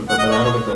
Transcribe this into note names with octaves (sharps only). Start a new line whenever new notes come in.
F#5
D#5
C#5
C#5